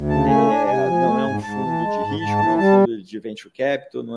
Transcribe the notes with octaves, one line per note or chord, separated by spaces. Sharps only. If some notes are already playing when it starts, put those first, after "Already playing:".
Already playing: D2
C#3 A5
A3 G#5
D4
C3 G#5
F3
A3
G#2
G#2 A5
E3
G#3
G#2
G#2 A5
E3
G3 A5